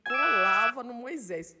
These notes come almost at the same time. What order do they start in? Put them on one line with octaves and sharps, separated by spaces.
G#5 E6 D6 E5 F#5